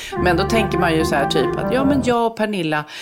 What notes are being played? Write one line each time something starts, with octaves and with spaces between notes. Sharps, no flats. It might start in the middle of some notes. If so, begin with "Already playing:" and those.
G4
D2 F4
G4
F4
F3 G4
F4
G4
A1 F4
G4
G4
D3 F4
G3
A3
F1 G3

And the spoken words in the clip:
Men då tänker man ju så här typ att ja men jag och Pernilla.